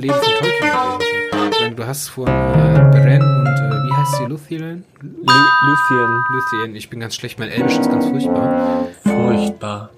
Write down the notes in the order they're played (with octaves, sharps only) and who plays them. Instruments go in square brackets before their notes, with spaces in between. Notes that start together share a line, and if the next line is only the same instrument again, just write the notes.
[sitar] C#4
A4
A#4
D4
B3
A#4
G2
A4
[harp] C2
D#3
C#3
B6
E6
F5
E6
B5
D5
[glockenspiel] B5 D#6 G6
[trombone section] G2 D#3 E3 [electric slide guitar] B3 C#4 F#5
[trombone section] F2 C4
[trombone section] F2 [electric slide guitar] G#3 D5 F#5